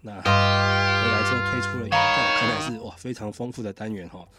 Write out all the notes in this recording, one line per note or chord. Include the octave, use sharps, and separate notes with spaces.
G2 F4 G4 D#5 F5 C6
D#3 C#5 F5 A#5 B5